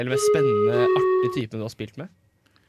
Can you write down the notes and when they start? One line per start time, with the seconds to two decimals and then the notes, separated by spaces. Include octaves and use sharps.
0.10 G#4
0.72 F#4